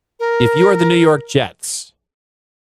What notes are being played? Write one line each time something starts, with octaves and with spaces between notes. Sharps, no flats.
A#4